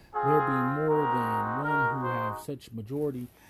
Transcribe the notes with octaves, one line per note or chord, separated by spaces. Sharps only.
C4 F4 G#4
G#3 C4 D#4 F#4 A#4
G#3 D#4 F#4 A#4
C5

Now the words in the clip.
there be more than one who have such majority